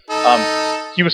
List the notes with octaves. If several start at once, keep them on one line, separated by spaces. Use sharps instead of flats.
D#4 A4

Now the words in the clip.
um, he was